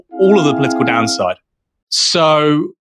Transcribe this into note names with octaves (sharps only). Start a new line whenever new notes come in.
C4 E4 G#4 F5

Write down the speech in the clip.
all of the political downside. So